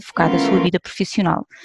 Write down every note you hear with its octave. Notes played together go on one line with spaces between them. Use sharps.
E3 G#3 B3 C#4 F4 A#4
A#3
A3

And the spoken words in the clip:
focado a sua vida profissional,